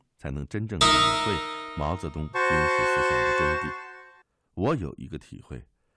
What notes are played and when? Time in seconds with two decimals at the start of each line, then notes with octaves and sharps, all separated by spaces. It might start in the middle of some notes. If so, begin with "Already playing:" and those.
0.81 D#4 A#4 E5
2.35 F#4 C5 A5 C#6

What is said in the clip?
才能真正领会毛泽东军事思想的真谛。我有一个体会：